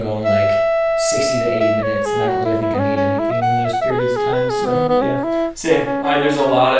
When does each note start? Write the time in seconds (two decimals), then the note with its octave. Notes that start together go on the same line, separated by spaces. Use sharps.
0.25 E5
1.60 E5
1.83 C#5
2.06 G#4
2.28 F#4
2.45 E4
2.62 E4
2.74 B3
2.79 C#4
2.96 C#4
3.19 E4
3.31 E5
3.42 F#5
3.65 E5
3.73 F#5
3.81 E5
3.91 G#4
3.99 B4
4.16 G#4
4.33 B4
4.50 G#4
4.66 B3
4.89 B3
5.02 C#4
5.24 E4
5.70 C#4
5.86 C#4
6.04 C#4
6.21 C#4
6.37 C#4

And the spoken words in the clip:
going like sixty to eighty minutes, and I don't really think I need anything in those periods of time. So, Mhm. but yeah, Same. I, there's a lot